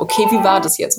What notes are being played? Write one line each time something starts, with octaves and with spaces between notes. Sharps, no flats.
B4 A5
B5
A5
A4
G5
G4
E4 B5